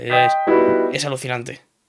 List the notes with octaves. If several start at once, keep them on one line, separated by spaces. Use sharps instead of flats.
D#5 G5 C6 D#6 G6 B6
G3 B3 D#4 E4 F#4